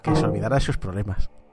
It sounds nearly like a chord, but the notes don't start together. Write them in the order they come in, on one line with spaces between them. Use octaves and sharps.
D#3 D3 F3